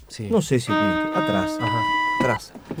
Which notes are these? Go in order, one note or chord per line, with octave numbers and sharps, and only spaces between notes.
D#4
D#4
B5